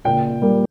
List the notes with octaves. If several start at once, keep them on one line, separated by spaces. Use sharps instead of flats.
A#2 G5
G3 A#3